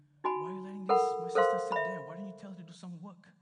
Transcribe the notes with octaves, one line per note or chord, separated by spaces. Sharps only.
D#4 F#4 G#5 B5
A4 A#4 F#5 B5
A4 A#4 C5 F5 C6
E5 B5